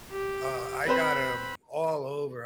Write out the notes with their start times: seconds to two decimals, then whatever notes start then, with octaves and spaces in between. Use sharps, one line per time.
0.12 G4
0.88 C4 B4 C5 B5